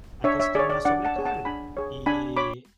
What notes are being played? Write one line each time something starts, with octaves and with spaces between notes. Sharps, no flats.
D4 C#5 E5
C#5 E5
G#4 C#5 D5
D5
D4 D5 F#5
F#5 A5
G#4 C#5
F#5 A5
D4 G#5 B5
G#4 C#5
D4 G#5 B5
C#5 B5 D6